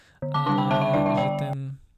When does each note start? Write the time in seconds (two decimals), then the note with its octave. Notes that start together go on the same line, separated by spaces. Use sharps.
0.22 D3
0.34 A5 D6
0.46 G3 D4 A5 D6
0.58 G5 B5
0.70 D3 E5 A5
0.81 E5
0.94 G3 D4 D5
1.06 E5
1.17 D3 D5 G5